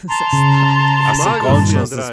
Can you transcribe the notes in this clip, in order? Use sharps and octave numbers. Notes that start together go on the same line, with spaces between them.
A5 A#5 C6
C#3
G2 A#2 D#3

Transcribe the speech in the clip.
zastavo. A sem si, končno sem Andraž.